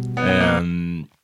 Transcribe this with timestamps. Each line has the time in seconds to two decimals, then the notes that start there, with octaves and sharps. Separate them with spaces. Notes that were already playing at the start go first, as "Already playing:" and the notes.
Already playing: B2 G3
0.17 B3
0.29 B3
0.40 A#3